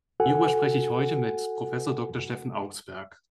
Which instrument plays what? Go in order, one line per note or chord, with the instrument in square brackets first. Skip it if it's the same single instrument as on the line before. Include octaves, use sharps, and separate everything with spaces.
[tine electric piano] F#4 A4 F#5 G#5